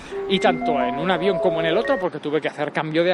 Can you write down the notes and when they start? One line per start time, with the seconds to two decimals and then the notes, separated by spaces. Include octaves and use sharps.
0.12 G4
0.32 C7
0.46 B3
0.61 F5
0.81 B5
0.97 C#5
1.24 E5
1.40 G#4
1.52 F4
1.72 C#5
1.85 A#6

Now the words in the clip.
y tanto en un avión como en el otro, porque tuve que hacer cambio de